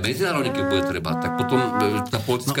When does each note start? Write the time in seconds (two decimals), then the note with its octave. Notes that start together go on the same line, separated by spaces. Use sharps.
0.37 C#4
0.44 C4
0.51 C#4
1.07 B3